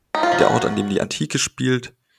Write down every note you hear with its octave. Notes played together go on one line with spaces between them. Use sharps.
D#4
F4
F3
F#4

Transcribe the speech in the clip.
der Ort, an dem die Antike spielt,